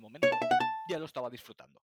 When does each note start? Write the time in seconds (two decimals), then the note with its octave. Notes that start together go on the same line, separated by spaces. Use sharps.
0.23 C#5
0.32 A5
0.42 E5
0.51 F#5
0.60 A5